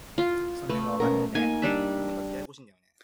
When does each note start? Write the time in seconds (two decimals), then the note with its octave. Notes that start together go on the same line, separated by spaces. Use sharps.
0.18 F4
0.69 A3 B4
1.00 B2 C#4 A#4
1.35 A#3 D#4 G#5
1.62 G3 D4 E5